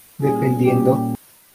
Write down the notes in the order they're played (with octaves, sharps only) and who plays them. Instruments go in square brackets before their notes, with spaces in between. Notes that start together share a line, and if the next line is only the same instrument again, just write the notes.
[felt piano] A#2 G3 C#4 [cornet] G#4
[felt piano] A#2 G3 C#4 [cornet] G4